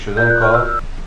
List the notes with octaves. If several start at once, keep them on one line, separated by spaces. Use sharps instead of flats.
F4 A#4 D5 G6
F#6
F6
E6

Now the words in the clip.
شدن کار